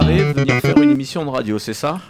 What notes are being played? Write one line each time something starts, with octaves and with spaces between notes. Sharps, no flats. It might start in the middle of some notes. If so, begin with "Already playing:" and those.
D#2
D3
C#3
B2
C#3
D4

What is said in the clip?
venir faire une émission de radio, c'est ça?